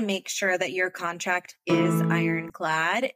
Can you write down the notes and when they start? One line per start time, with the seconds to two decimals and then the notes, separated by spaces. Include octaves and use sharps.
1.70 E3 A3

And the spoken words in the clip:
make sure that your contract is ironclad.